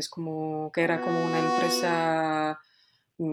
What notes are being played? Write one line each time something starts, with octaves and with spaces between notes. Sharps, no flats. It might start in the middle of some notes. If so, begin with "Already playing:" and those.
B3 F4 F#4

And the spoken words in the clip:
es como, que era como una empresa